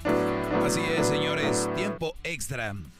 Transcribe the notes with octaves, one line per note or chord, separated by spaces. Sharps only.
A2 F#3 B3 D4
A2 F#3 B3 D4
A2 F#3 B3 D4
A2 F#3 B3 D4